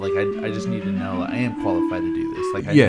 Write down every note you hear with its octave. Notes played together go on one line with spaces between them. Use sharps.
G4
A3
F#3
F#3
G3
B3
C4
D4
E4
E4
F#4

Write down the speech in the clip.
Like, I I just need to know I am qualified to do this. Like, I Yeah.